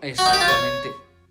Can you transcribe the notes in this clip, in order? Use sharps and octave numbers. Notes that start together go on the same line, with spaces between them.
F#4
D#4
G4
F4
C#5